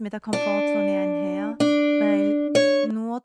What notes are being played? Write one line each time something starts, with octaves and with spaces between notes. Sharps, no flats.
D4
D4
C#5